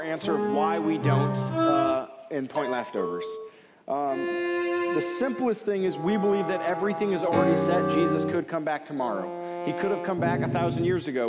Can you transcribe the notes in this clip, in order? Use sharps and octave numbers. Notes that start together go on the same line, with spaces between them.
G#3
C3 G3
E4
D#5 B5
A4 C#6
F4 C5
C3 E3
F#2 D#3 G4
F3
E2 A#2 C#3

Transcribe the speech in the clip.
answer of why we don't uh, in point leftovers. Um, the simplest thing is we believe that everything is already set. Jesus could come back tomorrow. He could have come back a thousand years ago.